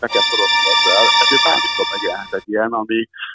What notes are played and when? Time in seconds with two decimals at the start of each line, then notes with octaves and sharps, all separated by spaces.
0.10 A#5 D6 A6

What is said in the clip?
meg kell szorozni ezzel, ezért bármikor megjelent egy ilyen, ami,